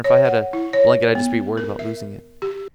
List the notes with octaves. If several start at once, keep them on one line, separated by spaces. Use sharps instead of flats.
C#5
F#5
E4
C#5
B3
A#4
E5
G4